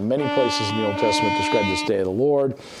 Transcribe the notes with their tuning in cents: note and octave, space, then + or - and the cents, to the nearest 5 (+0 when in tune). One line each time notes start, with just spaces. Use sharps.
D4 -15
D4 +45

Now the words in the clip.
Many places in the Old Testament describe this day of the Lord.